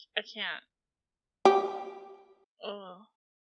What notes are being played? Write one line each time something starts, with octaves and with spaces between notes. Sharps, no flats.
G4